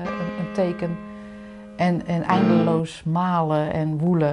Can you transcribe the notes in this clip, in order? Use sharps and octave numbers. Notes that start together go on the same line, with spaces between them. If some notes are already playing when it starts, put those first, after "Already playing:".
G#3 C5 D6
A#2 D#3 A3 G5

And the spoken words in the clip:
een, een teken. En, en eindeloos malen en woelen.